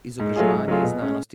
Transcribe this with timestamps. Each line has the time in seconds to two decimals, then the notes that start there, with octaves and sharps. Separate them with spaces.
0.20 G#2
0.36 F#3 A3 F4 G#4
0.52 G#2
0.68 F#3 A3 F4 G#4
0.84 B2
1.01 G#3 C#4